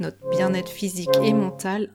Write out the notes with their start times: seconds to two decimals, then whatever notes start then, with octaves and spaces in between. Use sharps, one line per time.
0.23 C#3 F3 G#3 C5
1.05 C#3 G#3 C5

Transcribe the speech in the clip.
notre bien-être physique et mental